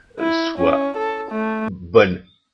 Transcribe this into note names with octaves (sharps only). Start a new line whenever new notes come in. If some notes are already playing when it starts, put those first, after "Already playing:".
E4
C#4
A4
A3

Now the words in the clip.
euh, soit bonne